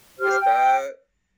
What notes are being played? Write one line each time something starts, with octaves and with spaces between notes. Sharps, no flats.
G4 C5 F6
G5